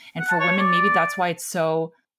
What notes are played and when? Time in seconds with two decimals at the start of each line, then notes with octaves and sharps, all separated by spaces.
0.20 F#5
0.30 A5
0.40 C#5
0.50 C#5
0.60 D5